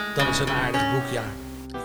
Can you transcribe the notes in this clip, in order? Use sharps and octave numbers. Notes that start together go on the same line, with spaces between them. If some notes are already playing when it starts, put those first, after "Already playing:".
Already playing: G#3
C#3
C#3
C#4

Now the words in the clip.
Dat is een aardig boek, ja. Ik